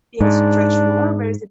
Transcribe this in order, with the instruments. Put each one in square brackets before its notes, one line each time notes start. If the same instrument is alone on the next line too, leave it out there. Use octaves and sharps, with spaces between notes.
[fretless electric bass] G#2 [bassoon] D4